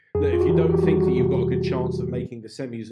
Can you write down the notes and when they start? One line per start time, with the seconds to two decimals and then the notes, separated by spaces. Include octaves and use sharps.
0.15 F2 G#4
0.33 F4
0.41 F#4
0.49 E3 G4
0.72 G4
0.83 G3 F#4
1.00 F#4
1.17 C3 G4